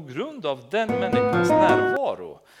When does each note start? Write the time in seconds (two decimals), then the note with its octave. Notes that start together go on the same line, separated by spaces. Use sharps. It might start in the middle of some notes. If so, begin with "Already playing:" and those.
0.89 B3
1.13 B3
1.33 F3
1.49 D#4
1.69 F#4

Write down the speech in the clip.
grund av den människans närvaro.